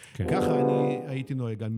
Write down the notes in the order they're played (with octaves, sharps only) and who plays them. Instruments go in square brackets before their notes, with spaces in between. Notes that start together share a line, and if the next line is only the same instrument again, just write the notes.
[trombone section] B2 D3 F3 G3 G#3 B3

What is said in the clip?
כן. ככה אני הייתי נוהג.